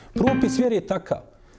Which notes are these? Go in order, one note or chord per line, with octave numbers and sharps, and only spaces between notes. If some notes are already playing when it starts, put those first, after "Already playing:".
A#3
A#1 C4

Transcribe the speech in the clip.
Propis vjer je takav.